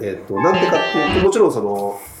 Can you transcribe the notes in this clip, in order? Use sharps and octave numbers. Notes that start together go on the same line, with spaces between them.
G#5 A5 C6 C#7
F3 C#5
G4
A#4 B4 D5 F#5 G6
G1 E2 G#2 F#3 D4 E4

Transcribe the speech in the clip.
えっとなんでかっていうともちろんその